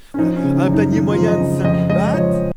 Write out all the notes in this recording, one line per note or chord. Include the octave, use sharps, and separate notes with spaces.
C#4
F3 D#4
C#4
C#3
D#4
F#2
D#4
G#1 D#4
F4
F3
D#5
C#3
F2 D#5
G#3 D#5
D#5
F3 C#5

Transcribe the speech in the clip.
Voilà. Un panier moyen de 5000 bahts.